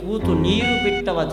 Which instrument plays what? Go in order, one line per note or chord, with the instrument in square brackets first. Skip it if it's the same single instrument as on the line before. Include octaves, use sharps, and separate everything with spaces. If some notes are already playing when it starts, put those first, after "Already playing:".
[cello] F2
F#5